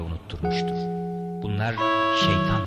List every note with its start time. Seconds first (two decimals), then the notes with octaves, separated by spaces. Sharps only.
0.43 F3 G#4 F#5
1.78 E4 C#5 B5
2.21 D#3 F#3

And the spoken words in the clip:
unutturmuştur. Bunlar şeytan